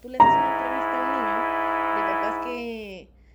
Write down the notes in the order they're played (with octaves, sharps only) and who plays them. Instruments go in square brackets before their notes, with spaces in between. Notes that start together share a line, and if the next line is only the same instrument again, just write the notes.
[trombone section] G#2 E4 [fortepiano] A#5